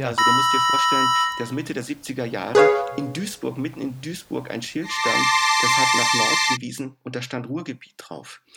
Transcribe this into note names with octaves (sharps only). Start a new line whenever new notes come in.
B5 E6 A#6
G#4 B4 C#5 F5
A5 C6 D6 A#6 C7